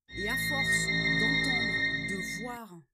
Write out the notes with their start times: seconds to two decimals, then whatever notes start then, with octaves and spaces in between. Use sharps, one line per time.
0.11 A1 A#6 C7